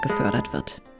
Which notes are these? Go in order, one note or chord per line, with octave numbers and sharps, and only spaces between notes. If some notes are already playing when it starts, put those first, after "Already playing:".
Already playing: A5
G#3 B5